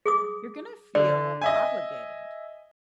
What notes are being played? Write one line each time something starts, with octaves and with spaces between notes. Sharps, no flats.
G#4 D6 D#6
D3 D5
D#5 E5 G#5